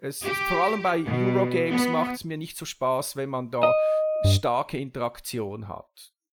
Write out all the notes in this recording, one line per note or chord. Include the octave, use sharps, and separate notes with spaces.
G4
B2
B3
D#5
G2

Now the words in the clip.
es, es, vor allem bei Eurogames macht es mir nicht so Spaß, wenn man da starke Interaktion hat.